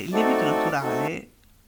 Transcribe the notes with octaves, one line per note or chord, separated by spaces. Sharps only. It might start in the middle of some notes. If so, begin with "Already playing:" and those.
A3 C4 D#4 F#4 A4 D5
A3 C4 D#4 F#4 A4